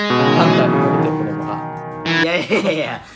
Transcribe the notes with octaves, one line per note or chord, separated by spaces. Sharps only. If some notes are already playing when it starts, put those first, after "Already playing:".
Already playing: G#3
B2
C#3
D#3
E3
F#3
C#3
D#3
D#3
E3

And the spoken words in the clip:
ハンターになりてえ子供が。いやいやいやいや。